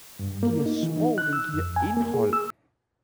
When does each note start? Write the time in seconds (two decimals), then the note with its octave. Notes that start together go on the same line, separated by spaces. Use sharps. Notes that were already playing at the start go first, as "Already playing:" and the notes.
0.19 G2
0.43 A#3
0.66 D#4
0.83 E3
0.97 D#4
1.18 F#6
1.33 E6
1.54 F2
1.76 G#5
1.97 A#3
2.14 G#4
2.33 E6